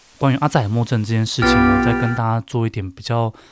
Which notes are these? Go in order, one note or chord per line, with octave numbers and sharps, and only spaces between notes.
B1 B3 F4 G4 F6 A6